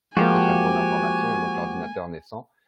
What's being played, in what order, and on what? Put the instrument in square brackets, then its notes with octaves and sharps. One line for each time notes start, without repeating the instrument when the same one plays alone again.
[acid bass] F3 [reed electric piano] G#3 A#3 [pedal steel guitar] F#4 G4 [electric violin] G#5